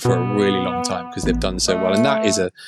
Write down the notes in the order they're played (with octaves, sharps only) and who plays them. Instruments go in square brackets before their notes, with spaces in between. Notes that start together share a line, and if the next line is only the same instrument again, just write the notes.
[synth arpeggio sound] B2 [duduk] B3
[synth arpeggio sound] A1 B3
[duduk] A3 [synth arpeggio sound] D#5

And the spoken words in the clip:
for a really long time because they've done so well. And that is a,